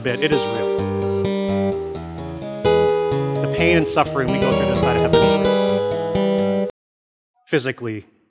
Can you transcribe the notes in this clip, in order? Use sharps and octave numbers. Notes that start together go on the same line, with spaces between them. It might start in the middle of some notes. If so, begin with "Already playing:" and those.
Already playing: G2
G3
G3 G4 A#4
G2
G2
G3
G3
G2
E2
E2
C#3
G#3
E2 G#4 B4
E2
C#3
G#3
E2
E2
D#3
G3
B4
E2 A#4 C#5
E2 C#5
G#4 B4
D#3
G4 A#4
G3
G#2 G#4 B4
G#2
E3
G3
G#2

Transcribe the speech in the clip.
bit. It is real. The pain and suffering we go through this side of heaven is real. Physically,